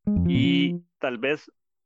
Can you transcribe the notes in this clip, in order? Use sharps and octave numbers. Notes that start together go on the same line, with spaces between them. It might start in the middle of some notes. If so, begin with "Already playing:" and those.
G#3
F2
F3
A#2
F3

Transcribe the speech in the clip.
y tal vez